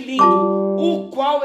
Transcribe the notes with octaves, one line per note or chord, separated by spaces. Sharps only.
G3 F4 A5 D6